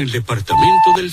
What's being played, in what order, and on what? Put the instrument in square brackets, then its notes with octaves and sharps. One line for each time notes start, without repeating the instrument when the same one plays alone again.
[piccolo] A5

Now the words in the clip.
el departamento del